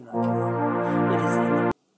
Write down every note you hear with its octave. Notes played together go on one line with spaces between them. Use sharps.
A#2 F3 A#3
D4
F4